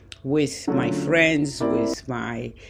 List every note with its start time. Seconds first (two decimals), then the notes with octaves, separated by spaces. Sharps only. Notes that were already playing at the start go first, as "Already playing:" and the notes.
0.67 D3 F#3 A3 C#4 F4
1.60 C4 E4 G4 A#4 D5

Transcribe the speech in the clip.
with my friends, with my